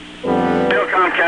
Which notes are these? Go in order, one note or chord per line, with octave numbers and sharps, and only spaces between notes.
F2 D3 G3 B3 B4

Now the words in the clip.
K. All